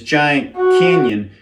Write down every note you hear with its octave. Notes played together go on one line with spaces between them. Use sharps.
F#4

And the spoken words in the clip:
giant canyon